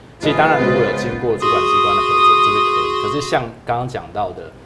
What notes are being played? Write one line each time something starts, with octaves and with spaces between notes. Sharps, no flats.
A#1 D#4 F4 G#4 B4 D#5
C#3 G#3 B3 C5
F#4 G#4 C6 D#6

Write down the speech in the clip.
其实当然，如果有经过主管机关的核准，这是可以。可是像刚刚讲到的